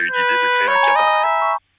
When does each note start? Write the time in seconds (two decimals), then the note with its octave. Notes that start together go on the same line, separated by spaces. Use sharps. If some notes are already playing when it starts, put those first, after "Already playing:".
Already playing: G6
0.11 B4
0.68 C#5 B5
0.75 A#5
0.83 G#5
0.90 A#5
0.95 D#5
1.24 E5 A#5
1.42 C#6